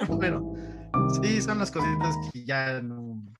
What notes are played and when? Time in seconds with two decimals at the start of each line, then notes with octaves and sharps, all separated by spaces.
0.08 A1 G#2 E3 G3
0.94 C2 C3 D#3 G3 D6
1.79 D#2 D#3 G#3 B5
2.01 A#5